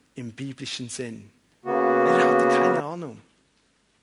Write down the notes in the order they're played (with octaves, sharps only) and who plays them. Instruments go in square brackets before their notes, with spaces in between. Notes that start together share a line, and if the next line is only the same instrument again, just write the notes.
[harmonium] C#3 A#3 B3 F#4